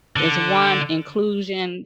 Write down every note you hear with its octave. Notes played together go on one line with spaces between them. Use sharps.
D3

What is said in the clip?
is one, inclusion.